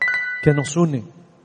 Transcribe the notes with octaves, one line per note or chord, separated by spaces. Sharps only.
B6
F#6
B6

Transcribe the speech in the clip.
que nos une,